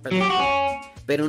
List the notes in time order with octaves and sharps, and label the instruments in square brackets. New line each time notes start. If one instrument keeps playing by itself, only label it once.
[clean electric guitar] F#3
G4
F#4
C#4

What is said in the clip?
película. Pero